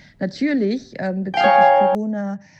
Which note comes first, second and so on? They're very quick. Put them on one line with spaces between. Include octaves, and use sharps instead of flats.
G5 F5 G#4 C#5 A#5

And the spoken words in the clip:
natürlich ähm, bezüglich Corona